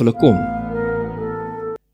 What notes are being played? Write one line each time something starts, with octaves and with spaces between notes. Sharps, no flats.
A1 B3 F5
A#4
A4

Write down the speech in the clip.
hulle kom.